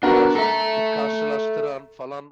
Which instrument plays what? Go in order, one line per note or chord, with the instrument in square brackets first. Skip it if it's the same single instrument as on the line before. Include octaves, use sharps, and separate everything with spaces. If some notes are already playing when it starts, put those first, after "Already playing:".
[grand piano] B3 F#4 A#4 [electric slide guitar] D4
[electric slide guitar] A4 E5 [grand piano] A#5